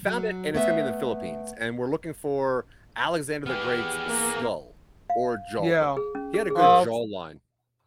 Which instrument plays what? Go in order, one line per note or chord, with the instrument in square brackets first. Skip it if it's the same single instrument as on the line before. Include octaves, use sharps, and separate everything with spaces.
[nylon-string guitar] F#3
A3 B3 E5
[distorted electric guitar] B3 G#4 [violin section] G4 B4 [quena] F6
[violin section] A#3
[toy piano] F5
G#4
C#4
G#4
G#4
A#4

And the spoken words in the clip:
found it, and it's gonna be in the Philippines, and we're looking for Alexander the Great's skull or jaw. Yeah. he had a good Uh, jawline.